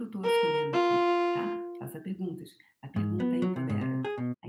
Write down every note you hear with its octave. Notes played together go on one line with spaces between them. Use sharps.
A#4
F4
G#2
B3
F#3
C3
G#2
C3
G#4
B2